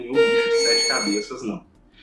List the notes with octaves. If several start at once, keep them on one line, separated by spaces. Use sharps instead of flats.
A#4
C#7